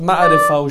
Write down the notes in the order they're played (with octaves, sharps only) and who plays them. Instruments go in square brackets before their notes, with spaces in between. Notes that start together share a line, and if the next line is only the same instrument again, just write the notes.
[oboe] D5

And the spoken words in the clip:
ma'rifa och